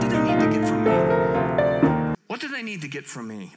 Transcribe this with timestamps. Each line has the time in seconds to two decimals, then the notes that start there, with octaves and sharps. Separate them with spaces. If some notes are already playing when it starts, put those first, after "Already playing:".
Already playing: C2 A#2 G3 A#3
0.14 D#4
0.28 F4
0.38 A2 A3 D#4
0.62 F4
0.86 D2 C3 F3 A4
1.10 A#4
1.35 D2 C3 F3 F4
1.58 D5
1.83 D#2 D#3 A#3